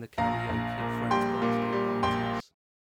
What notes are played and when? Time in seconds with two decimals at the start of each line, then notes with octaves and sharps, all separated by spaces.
0.18 A#1 F5 A#5
0.49 A#1
0.80 A#2
1.11 G3 G5 C6
1.42 A#2
1.73 G3
2.03 A#1 G5 C6